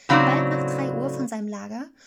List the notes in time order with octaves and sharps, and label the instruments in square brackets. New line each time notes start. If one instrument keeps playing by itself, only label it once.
[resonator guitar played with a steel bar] A2 C#3 F#3 C4 D#4 D5